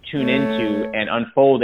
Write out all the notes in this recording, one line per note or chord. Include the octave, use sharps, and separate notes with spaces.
A3 C#5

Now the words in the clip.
tune into and unfold